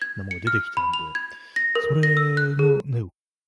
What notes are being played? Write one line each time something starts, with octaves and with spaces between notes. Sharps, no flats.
G#6
C#7
F6
B5
F7
G#6
A#6
A#4
A#6
E6
F#6
G#4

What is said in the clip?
なものが出てきたんで、それのね、